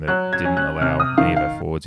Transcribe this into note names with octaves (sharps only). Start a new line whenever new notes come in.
F#3 F#6
G#6
C#4
F#6
C3 F6
D#6
D#3 F5
F5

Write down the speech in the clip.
that didn't allow any of our forwards.